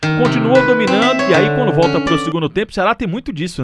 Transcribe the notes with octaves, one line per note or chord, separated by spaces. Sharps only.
D#3
C3
B4
C4
E5
C#5
D3
C#4
D5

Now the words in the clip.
Continuou dominando e aí quando volta para o segundo tempo, o Ceará tem muito disso,